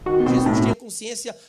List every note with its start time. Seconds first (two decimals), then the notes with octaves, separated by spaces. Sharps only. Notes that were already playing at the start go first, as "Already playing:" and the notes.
0.06 D#3 F#4
0.20 B3
0.26 B2 C4
0.46 A2 D#4